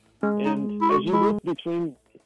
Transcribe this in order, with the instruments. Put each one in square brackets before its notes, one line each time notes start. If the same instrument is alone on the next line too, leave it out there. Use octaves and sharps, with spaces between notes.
[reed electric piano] G#3 [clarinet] C#4
[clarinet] D#4
E4
F#4
[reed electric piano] G#3 [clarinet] E4